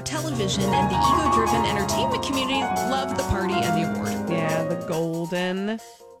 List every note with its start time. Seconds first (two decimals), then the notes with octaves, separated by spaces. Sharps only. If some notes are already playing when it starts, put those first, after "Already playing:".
Already playing: C3 C4
0.13 C3
0.32 D#2
0.53 C#3
0.68 A#5
0.72 D#2 G#5
0.93 D#2 A#5
1.04 C#6
1.12 F2 C6
1.26 C#6
1.32 F2
1.39 C6
1.47 G#5
1.51 C#3 A#5
1.72 C#2
1.92 A#2 A#5
2.04 A#5
2.12 C4 C6
2.31 F#2 C6
2.42 C6
2.52 F#2 G#5
2.62 F#5
2.71 F#3
2.92 F#3
3.11 F#2
3.31 F3
3.51 G#2 F5
3.64 F5
3.71 G#2
3.92 G#3
4.10 C4
4.31 A#2 C#5
4.44 D#5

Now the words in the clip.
television, and the ego driven entertainment community love the party and the award. Yeah, the golden.